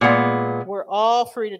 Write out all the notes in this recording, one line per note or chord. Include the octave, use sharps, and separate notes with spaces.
A#2 G#3 B3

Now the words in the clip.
We're all free to